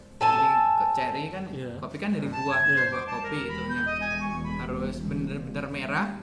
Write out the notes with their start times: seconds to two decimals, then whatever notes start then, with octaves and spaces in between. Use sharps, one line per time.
0.21 A4 G#5 A5
2.32 A5
2.51 G#6
2.76 C5
2.92 D6
3.07 A5
3.23 A#4
3.49 B5
3.69 G6
3.86 D#5
4.01 G#5
4.20 C#6
4.44 B5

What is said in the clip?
Jadi ke- cherry kan Iya. kopi kan dari buah, Iya. buah kopi itu yang harus bener-bener merah